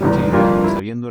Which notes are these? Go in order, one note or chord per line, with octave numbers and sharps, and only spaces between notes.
F1 E2 D3 G3
F2 D3 G3 A#3 F4
E4